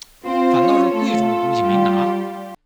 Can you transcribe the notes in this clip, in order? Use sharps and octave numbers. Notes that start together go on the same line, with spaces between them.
C4 F4 C5
C#4 C#5
A3 F4 A4
G3 G4